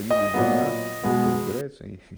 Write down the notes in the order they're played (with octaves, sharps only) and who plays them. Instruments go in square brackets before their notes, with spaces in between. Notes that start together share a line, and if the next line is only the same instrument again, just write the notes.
[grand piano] D#5
A#2 F#3 B3
B2 G#3 B3